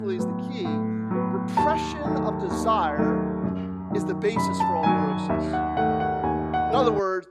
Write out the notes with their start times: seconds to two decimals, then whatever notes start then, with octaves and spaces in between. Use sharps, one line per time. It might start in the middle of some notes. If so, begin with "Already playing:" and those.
Already playing: A2
0.19 F#3 B3
0.65 A2
1.11 F#3 B3
1.57 D#2 A5
2.05 D#3 F#3 A3
2.50 D#2
2.97 D#3 F#3 A3
3.44 F#2
3.90 D#3 F#3
4.36 F#2 B5
4.60 A5
4.83 D#3 F#3 G#5
5.29 D#2 E5
5.53 F#5
5.77 D#3 A3 F#5
6.00 F#5
6.23 D#2 G#5
6.54 F#5
6.70 D#3 A3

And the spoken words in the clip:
really is the key, repression of desire is the basis for all neurosis. In other words,